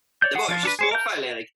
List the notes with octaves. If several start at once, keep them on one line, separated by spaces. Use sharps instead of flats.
C#5 D5 G6
G#4 F#5
F3 F4
D4 A4 B4
G#4 C5 C#5
A#4 G6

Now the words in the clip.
det var jo ikke småfeil, Erik.